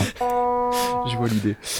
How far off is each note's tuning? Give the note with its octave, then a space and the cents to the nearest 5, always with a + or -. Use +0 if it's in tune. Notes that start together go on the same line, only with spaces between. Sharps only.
B3 -15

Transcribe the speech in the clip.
hein. Je vois l'idée.